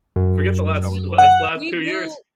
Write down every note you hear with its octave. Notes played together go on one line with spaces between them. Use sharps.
F#2
F#5